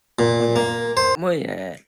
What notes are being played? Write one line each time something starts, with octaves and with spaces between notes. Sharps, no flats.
A#2
A#3
C5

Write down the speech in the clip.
Muy bien. Muy bien.